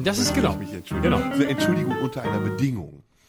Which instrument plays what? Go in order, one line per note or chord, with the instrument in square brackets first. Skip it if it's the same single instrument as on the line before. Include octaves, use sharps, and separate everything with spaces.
[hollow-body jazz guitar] D#2 D#3 G3 D4
D#2 D#3 G3
B3
C4
C#4
D4
G#2 D#3 F#3 D#4
A4
G#2 D#3 F#3 A#4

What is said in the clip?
Das ist genau. Ich mich entschuldigen. Genau. Das ist eine Entschuldigung unter einer Bedingung.